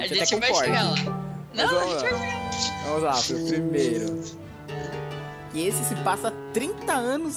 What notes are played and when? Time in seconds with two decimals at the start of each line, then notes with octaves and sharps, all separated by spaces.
0.18 E5
0.66 D3 F#3 A4 G5
1.06 G4 D5
2.11 F#2 A#3 B4 G5
3.29 E3
4.68 D3 G#3 A4 A#5
4.92 G4 G#4 A#4 F5
5.11 D5 F#5 A5
5.70 D3 F#4 G#4
5.96 C#3 G4
6.78 C#4 A#4